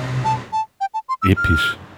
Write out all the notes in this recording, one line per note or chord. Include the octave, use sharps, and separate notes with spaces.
A5
A5
G5
A5
C6
E6
F6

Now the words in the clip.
episch.